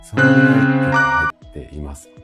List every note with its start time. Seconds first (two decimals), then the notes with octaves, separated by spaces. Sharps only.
0.17 C#3 C4 F#6
0.92 A#5 D6 F#6